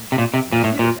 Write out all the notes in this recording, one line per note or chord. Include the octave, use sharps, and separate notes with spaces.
C3
A#2
C3
A#2
A2
A#2